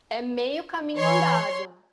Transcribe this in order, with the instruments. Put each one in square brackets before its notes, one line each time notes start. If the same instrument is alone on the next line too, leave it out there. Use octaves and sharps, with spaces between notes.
[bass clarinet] E3 [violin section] C#5 C6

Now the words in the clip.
É meio caminho andado.